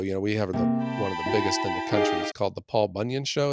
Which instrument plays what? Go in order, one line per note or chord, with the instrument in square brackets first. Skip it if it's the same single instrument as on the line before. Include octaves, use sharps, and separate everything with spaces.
[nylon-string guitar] C3 A#3
[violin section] G5 A5 B5
[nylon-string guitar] E4 F#4
[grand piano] D#4 G#4 [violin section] G4 D#5 F5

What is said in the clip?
You know, we have the one of the biggest in the country. It's called the Paul Bunyan Show.